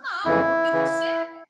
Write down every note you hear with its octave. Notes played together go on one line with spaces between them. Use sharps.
F2 C#3 E3 E4
C#3 E3